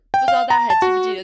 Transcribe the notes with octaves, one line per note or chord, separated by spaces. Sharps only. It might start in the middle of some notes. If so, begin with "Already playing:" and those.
G5
F5
A#5
A5
F#4